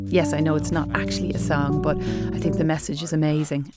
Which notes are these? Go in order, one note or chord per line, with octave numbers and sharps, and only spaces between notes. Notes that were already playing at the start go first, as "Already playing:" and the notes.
Already playing: G2
D4
A#1
G3
A#1
F#4
A2
G3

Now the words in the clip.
Yes, I know it's not actually a song, but I think the message is amazing.